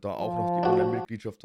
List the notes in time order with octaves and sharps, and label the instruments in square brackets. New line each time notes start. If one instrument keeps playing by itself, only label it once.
[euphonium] F3
[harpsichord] D4 F#4